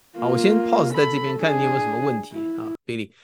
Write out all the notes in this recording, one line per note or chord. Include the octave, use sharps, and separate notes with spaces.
A#3 F4
A4 B5
D4 G#4
E4